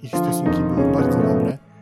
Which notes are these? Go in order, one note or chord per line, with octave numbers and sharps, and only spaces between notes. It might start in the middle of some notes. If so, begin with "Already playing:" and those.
D3 F3 F4
F2 D#3 D#4
F2 C#3 C#4
B2 B3
F3
A3